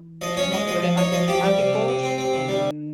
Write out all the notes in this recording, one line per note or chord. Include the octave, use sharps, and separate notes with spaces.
F3 D#5
C#4 C#5
G#3 D#5
F3 D#5
F3
D#4 C#5
F3 D#5
F3 G4
G3
C3
C3
C3
C4
C4
C3
G3